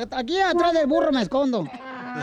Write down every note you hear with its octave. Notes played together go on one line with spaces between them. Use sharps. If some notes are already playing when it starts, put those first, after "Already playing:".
F4
C#5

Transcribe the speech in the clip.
Aquí atrás del burro me escondo.